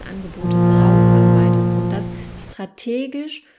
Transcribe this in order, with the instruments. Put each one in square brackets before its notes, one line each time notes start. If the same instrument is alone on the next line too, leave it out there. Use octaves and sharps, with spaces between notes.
[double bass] A#2 F3